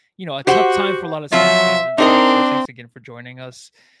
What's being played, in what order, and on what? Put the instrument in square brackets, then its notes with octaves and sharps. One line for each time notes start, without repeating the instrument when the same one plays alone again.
[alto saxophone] F#4 [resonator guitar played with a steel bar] G4 C5 F#5
[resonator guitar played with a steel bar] F3 C4 F4 [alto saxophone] F#3 [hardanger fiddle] E5
[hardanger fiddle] C4 [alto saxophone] D4 [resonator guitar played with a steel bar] D#4 G#4 A#4